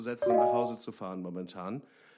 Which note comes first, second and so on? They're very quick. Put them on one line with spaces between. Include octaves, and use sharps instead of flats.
D5 F#4 F5 D#5 G#5